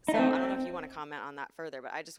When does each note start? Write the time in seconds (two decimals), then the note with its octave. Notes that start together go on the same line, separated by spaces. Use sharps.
0.08 D#4
0.14 A3
0.19 C4